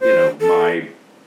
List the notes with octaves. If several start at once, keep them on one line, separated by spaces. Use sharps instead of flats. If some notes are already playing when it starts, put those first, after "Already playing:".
Already playing: C5
A4